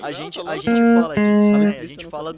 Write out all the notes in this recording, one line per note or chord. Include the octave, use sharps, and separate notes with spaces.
A#3
G#3